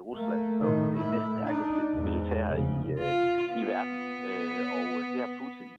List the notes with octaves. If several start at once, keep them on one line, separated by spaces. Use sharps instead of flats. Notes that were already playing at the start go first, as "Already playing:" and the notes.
A3 A#3
A2 D#3
A2 E4
D4 D#4
E2 G#2
F1 C#3
F4
B3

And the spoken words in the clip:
Rusland som det næststærkeste militær i, øh, i verden. Øh, og øh, det har Putin